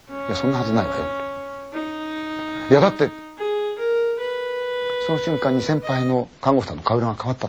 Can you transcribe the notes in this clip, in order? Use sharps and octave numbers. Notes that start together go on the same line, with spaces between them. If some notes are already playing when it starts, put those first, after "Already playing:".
C#4
D#4
G#4
A#4
B4
D#5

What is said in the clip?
やそんなはずないわよ。いやだってその瞬間に先輩の看護婦さんの顔色が変わった。